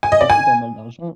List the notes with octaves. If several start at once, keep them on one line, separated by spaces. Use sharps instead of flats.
G#5
D#5
D5
G#5